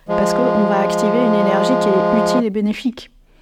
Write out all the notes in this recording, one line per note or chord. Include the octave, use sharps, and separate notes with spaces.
F3 G#3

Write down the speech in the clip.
parce qu'on va activer une énergie qui est utile et bénéfique.